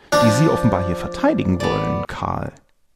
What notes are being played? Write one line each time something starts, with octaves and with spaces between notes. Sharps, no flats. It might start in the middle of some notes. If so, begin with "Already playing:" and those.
F3 D4
B3 D5